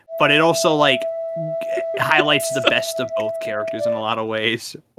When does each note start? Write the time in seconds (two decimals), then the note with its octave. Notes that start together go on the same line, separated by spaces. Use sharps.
0.09 E5
3.79 D5